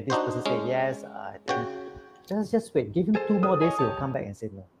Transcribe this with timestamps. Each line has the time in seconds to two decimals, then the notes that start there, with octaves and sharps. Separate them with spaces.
0.10 D4 D#4 F#4 C5
0.46 G#3 C#4
1.48 C#3 F#4 G5
3.15 G#4 A4 C5
3.43 D#6
3.61 C#5 D#5 G#5
3.79 G4 C#5 A5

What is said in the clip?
This person say yes. I think just just wait. Give him two more days. He will come back and say no.